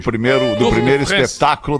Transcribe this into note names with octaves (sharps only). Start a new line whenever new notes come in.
D5
G#4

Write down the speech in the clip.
primeiro, do Tour primeiro espetáculo